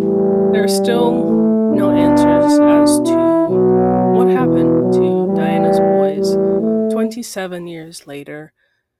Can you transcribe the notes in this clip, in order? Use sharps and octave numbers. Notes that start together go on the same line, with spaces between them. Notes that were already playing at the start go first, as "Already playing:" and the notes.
Already playing: A2 E3 G3
A2 E3
A3
B2 D4
B2
E4
B2 F#3
B2 E3
F#3
A2 E3 G3
A2 E3 G3
A3